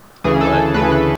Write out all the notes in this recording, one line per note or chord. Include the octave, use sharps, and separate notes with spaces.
D2 C#3 E3 G#4
A4
D2 C#3 E3 B4
B4